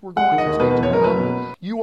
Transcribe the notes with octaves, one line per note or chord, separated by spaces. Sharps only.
G#3 F#5
D#3
D#5
D#2
B2 B4
B4
E2
C#5
F#1 A#4
F#3 B4
B2